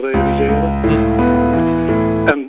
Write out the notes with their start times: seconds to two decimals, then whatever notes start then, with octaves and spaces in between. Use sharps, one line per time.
0.14 C#2
0.48 C#2
0.84 A2
1.19 B3
1.53 E3
1.89 A2